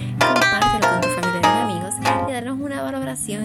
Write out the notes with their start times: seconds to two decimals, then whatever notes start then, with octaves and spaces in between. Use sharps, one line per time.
0.21 C3 D#3 G3 F4
0.36 F4
0.41 G4
0.62 G#4
0.82 C3 F3 A#4
1.02 C5
1.23 A#4
1.43 F3 A#3 D#4 G#4
2.05 C#3 F3 G#3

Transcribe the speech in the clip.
Compártelo con tus familiares y amigos y darnos una valoración.